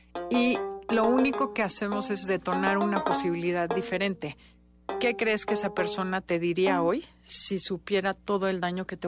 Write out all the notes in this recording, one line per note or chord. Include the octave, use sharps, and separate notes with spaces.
F3
F3
G3
G#3
G#3
A#3
G#3
C4
C#4
D#4
F4
D#4
D#4
C#4
A#3
G3
G#3
G#3
C#4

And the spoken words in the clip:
Y lo único que hacemos es detonar una posibilidad diferente. ¿Qué crees que esa persona te diría hoy si supiera todo el daño que te